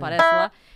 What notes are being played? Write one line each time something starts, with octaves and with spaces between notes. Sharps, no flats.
E4